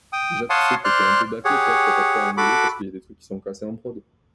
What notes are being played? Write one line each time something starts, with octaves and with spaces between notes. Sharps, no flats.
G5 D#6
C#5 F5 F#5 A5 C6 D#6
C5 D5 C6 F6 F#6
G4 G#4 C#5 F#5
F#4 A4 B5 D6